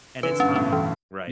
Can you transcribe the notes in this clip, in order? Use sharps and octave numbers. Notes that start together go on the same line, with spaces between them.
E3 B4
D3
G2 C#4
B2
A2 C#4
G2
E3